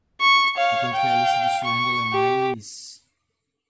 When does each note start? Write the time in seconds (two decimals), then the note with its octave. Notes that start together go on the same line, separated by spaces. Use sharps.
0.21 C#6
0.57 C#5 F5
0.94 F5 G5
1.64 C#6
2.13 G4